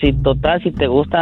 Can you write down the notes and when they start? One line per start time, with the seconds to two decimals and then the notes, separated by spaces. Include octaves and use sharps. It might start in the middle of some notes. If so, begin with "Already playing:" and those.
0.04 A#1 C#3
0.45 A3
0.74 E2 G3